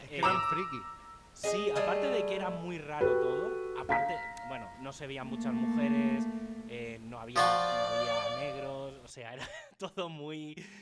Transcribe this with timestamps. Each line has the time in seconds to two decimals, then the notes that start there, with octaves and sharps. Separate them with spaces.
0.23 A#5 D6 E6 E7
1.44 D#4 G#4 A#4 D#5
1.75 G3 A3 G#4 D#5
3.01 F#4 G4 A4 B4
3.89 F5 A#5 B6
5.23 A3 A#3
7.36 F3 F4 F#4 D5